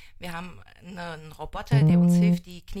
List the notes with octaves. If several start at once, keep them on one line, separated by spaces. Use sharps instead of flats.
C#3
D#3
F3